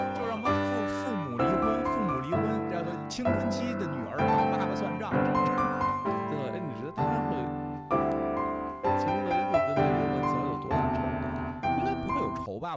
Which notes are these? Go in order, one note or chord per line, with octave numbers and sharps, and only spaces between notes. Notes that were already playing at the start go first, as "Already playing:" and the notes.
Already playing: G2 G3 C4 G5
G2 G3 D4 D6
D2 D3 C4 E4 E6
D6
C6
D6
G2 D3 A3 E4 E5
G1 G2 E3 C4 E4 E5
G2 D3 A3 C4 G5
A5
G5
G1 G2 D3 C4
C6
D6
C6
A2 G3 E4
E2 D3 G3 D4 A5
D2 D3 G3 C4 E4 D6
C6
G2 G3 C4 A5
G5
G5
E5
E2 D3 G3 D4 G5
C6
E1 D2 C3 A5
E2 C3 E3 G5
C6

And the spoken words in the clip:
是什么父父母离婚，父母离婚，然后青春期的女儿找爸爸算账，这种对，哎，你觉得他会，秦格雷会跟那个万磁王有多大仇呢？应该不会有仇吧？